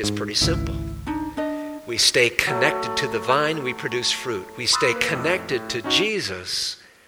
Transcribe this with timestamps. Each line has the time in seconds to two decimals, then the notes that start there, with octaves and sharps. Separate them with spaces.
0.04 G#2
0.42 G#1 C#2 E4
1.07 D4 D#4
1.37 D4 D#5
2.47 F#3 A3
4.73 B5 C6 D#6 E6 F#6 A6
4.92 A#3 B4
5.09 F2 A2
5.51 A2
5.84 C#4 D#4 F#4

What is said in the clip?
is pretty simple. We stay connected to the vine, we produce fruit. We stay connected to Jesus,